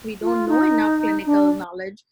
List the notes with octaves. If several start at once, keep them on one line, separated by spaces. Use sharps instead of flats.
F4
D#4
D4